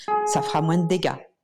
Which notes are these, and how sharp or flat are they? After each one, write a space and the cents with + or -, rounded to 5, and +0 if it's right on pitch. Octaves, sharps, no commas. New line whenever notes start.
G#4 +20